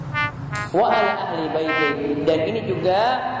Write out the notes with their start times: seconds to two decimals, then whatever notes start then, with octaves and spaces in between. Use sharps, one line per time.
0.14 D4
0.52 G#3
0.90 A#3
1.67 C4